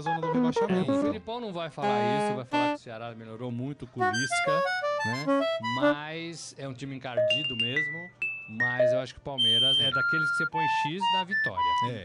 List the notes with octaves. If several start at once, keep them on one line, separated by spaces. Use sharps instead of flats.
G#5
B4
B3
A#4
F#3
C#4
D4
G#3
D4
F#4
G6
F5
C#5
F#5
D5
A5
C6
C#4
E5
B5
D4
D#5
F7
F7
F7
B6
E7
A#6
D#5
G7
F6
A5
A#5
A6
B5